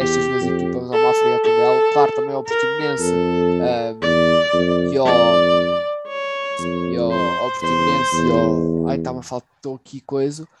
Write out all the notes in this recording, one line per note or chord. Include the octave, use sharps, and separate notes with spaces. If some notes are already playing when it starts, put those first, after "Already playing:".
Already playing: E2 G4
F2
A4
A4
A#4
F2 A4
E2 D5
F2
F2 D5
C#5
F2
C5
E2 C5
E2